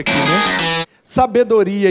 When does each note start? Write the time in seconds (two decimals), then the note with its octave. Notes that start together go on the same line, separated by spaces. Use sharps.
0.07 F2 A2
0.26 D#3 G#4
0.46 F#2
0.60 E3